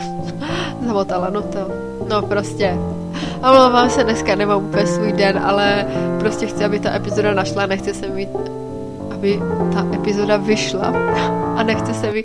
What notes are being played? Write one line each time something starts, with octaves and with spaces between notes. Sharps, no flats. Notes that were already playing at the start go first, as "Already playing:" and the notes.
Already playing: F3 G5
A1
A1
G2
F3 D#5
F5
D#5
C2 D5
C2 A#4
A#2 G4
G4
D#3 A4
F1
F1
D#2
D#2 C5
A#4
D#2 A4
A#4
D#3
D#3
F3 C5
D2
D2
C3
F3
A#1
A#1
A#2
D#5
D#3 D5
C2
C2
C3
G4
C3 A4
G1
G1
F2
A#4
A4
F3 G4
D2
D2
C3
F3 A4
A#4
A#1 A4
A#1
A2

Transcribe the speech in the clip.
uh, zamotala, no to, no prostě. Omlouvám se, dneska nemám úplně svůj den, ale prostě chci, aby ta epizoda našla, nechci se mít, aby ta epizoda vyšla. A nechci se mi